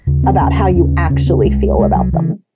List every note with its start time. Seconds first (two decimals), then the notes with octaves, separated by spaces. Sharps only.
0.07 D#2 C#3
0.23 C4
0.41 D#2 C#3 C#4
0.76 D#2 C#3 C#4
1.10 D#2 C#3 C#4
1.27 C4
1.44 C2 C3 G#3
1.78 C2 C3 G#3
1.96 F#3
2.13 C#3 E3